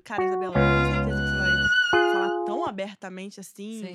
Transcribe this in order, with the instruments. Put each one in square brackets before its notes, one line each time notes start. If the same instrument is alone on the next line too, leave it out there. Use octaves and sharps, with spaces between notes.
[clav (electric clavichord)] F#4
[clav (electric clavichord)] C#2 B3 C#4 [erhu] F4
[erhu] F#6
[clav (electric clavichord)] F4 G#4